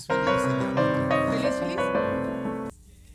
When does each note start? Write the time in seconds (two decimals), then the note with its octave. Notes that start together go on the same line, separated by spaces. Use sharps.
0.10 C2 A#4 C5
0.26 C2 B4 C#5
0.44 C3
0.60 G3
0.77 D#3 C5 D5
0.94 C3
1.10 D#3 C#5 D#5
1.27 C2
1.44 C2 C5 D5
1.61 F3
1.77 C2 B4 C#5
1.95 A3 C5 D5
2.12 C3
2.28 A3
2.45 A3